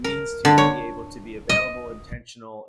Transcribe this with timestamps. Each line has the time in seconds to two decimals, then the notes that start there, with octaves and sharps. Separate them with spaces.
0.04 A#4
0.45 D3
0.58 C#5
1.49 D#5